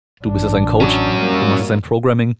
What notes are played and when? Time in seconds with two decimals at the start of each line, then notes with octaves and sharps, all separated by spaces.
0.23 A1 D4
0.80 C#4 F#4
1.15 G3 A#3